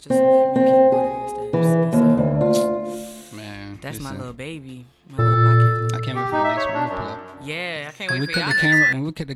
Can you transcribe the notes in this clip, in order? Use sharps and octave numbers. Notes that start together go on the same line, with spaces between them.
C4
C4
G#4
E3
D#2
D2
F4
A#2 A4
G4
D#4
E5
C#5
D4
F#2
G#6
F#6
A6
B6